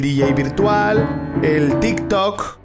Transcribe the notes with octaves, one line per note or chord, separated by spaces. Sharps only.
D#2 D3 C4
F2 C#3 E3
D#2 D3 C#4
F2 C#3 E3
E2 C#3 E3 D4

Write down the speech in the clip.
DJ virtual, el TikTok